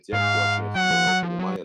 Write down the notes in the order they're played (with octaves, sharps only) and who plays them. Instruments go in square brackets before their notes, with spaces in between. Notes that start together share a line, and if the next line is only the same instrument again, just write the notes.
[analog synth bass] G#2 [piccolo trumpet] F5
[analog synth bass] F#3 [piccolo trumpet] F#5
[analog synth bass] F3
F#3
F3
F#3